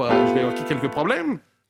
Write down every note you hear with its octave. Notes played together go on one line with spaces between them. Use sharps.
A3 B3 F4 G4 B4